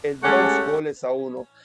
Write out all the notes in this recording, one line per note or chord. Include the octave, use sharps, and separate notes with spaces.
G#3 A3 C#4 G4 A4 F#5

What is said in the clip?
el dos goles a uno.